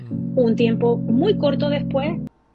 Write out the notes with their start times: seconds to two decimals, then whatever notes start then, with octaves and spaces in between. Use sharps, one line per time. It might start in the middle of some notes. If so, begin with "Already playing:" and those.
0.11 C2 C3 F3 A#3 C#4
0.59 C2 C3 F3 A#3 C#4
1.08 C2 C3 F3 A#3 C#4
1.57 C2 C3 F3 A#3 C#4
2.06 D#3 G#3 B3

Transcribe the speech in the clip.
Un tiempo muy corto después